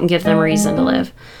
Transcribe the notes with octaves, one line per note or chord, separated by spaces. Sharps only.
G#3 D#5
G#3
D5
C4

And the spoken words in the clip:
and give them a reason to live.